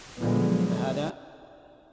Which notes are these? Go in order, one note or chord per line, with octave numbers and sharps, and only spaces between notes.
A#2 D3 F3 F#3 G#3 B3